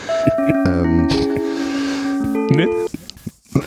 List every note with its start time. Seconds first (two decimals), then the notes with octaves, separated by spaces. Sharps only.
0.09 E5
0.23 E5
0.38 C#4
0.54 C#4
0.69 C#4
0.84 E4
0.99 C#4
1.14 G#4
1.30 E4
1.44 C#4
1.59 C#4
1.75 C#4
1.90 C#4
2.05 C#4
2.20 A3
2.35 A4
2.50 F4
2.66 A4